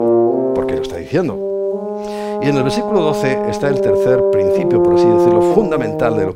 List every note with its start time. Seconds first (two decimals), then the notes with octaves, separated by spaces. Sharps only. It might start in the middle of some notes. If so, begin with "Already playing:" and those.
Already playing: A#2
0.29 C3
1.24 G3
1.72 G#3
3.61 G3
4.56 F3
5.51 D#3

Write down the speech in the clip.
Porque lo está diciendo. Y en el versículo 12 está el tercer principio, por así decirlo, fundamental de lo